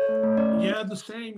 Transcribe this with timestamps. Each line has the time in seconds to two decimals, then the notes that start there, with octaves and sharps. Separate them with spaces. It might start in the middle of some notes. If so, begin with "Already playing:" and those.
Already playing: A4 C#5
0.09 A3
0.23 A3
0.37 C#4 D5
0.53 E4